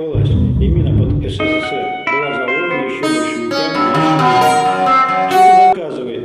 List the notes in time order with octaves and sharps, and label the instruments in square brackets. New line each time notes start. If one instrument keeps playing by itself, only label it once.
[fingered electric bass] G#1 C#3
E2 B2 G3 B3
C2 F2 D#3 G3
D#2 A#2 D3
G#1 D2 G#2
F#1 C#4 D4
[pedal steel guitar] D#4
F#5
E4
F5
C5
B3
[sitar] D#4
C#4
G2
D#3
B2
A#4
F#2
C4
F#2
F#4